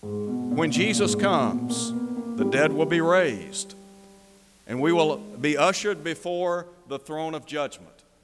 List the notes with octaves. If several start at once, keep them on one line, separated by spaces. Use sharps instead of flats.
G#2
B2
A#2
A#2
A#2
G#2
A#2
B2
A#3
B3
A#3
G3
E3
G3
G#3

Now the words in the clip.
When Jesus comes, the dead will be raised, and we will be ushered before the throne of judgment.